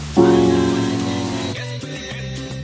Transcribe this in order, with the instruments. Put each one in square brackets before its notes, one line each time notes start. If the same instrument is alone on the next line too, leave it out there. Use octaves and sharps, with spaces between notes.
[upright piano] A#2 F#3 C#4 F4 G#4